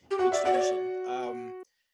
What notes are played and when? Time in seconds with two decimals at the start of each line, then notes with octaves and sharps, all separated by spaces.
0.11 G4
0.19 F#4 F#5
0.32 D5 E5
0.45 F#4 D5 F#5
0.53 C#5
0.58 D5